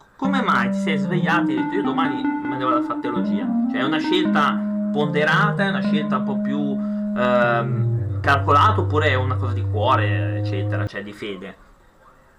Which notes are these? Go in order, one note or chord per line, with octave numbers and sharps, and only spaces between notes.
G3
F3
D#3
F3
D#4
D4
C4
D4
D4
D4
D#4
D4
D4
G3
G#3
C4
A#3
C4
D#4
D#4
G#3
F3
D#3
G3
G#3
C3
A#2
G2
G2
G#2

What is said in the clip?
come mai ti sei svegliato e hai detto io domani me ne vado a fare teologia? Cioè, è una scelta ponderata, è una scelta un po' più ehm, calcolata oppure è una cosa di cuore, eccetera, cioè di fede?